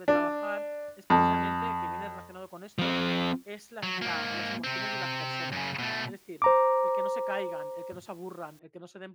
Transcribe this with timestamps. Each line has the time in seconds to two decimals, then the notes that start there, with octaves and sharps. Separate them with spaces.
0.08 D4
1.10 F2
2.79 F3 C4
3.83 F#3
4.02 G#2 A#3
4.64 C3 C4
5.52 F#2 C#3
5.79 B2 A3
6.42 C5 A#5 D6